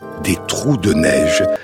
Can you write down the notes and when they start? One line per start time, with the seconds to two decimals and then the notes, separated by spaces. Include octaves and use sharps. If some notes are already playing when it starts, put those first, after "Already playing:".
Already playing: C3 D#3 A3 C4 G4
0.89 A3 D4 G4 C5 D#5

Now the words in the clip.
des trous de neige,